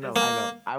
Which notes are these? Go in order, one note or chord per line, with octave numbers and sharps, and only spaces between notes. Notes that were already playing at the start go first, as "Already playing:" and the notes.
A#3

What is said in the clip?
know, es- I know. I